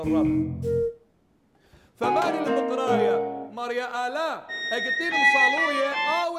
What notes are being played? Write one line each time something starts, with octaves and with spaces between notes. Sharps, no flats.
D2 A2 D#4
F1 B2
A#4
D3 F#4 G#5
D#2 G3 D#4 F#5
A#3 C4 D#4 C5
A#2 G#3 C#4 A#4 F#5
A#6
G#5 B6
D5
A5 C6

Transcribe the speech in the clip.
الرب. فماني لبقرايا مريا آلا. أقتين مصالوية أو